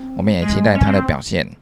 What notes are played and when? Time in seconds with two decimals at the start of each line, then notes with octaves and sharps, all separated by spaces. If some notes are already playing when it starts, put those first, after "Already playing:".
Already playing: C4
0.42 G#3
0.75 C#4
0.87 C4